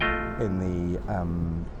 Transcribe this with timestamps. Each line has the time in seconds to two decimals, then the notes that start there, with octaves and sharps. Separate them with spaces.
0.01 A3 F4 D#5 G5